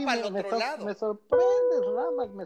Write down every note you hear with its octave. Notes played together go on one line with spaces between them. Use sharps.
B4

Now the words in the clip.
para el me, me otro estás- lado. me sorprendes, Ramas, me